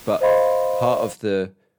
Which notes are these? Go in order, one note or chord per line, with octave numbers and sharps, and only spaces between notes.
C5 D#5 F5 B5 C6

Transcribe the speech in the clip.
But part of the